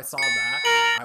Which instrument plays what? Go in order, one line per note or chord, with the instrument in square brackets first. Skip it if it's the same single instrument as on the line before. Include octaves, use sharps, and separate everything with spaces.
[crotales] A6 C#7
[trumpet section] A#4 [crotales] F#7